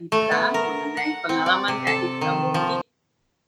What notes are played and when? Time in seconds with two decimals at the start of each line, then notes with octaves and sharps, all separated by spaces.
0.12 A3
0.31 B3
0.54 A#4
0.97 F#5
1.29 C4
1.46 D5
1.68 C3
1.87 A4
2.21 D#3
2.54 F3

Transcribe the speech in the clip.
Dita mengenai pengalaman Kak Dita mudik